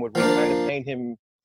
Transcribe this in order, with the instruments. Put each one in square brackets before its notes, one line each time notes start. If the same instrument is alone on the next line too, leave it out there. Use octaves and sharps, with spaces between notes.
[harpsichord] F3 A#3 D4